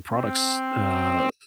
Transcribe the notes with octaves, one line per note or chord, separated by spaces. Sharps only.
C4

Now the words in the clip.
products uh,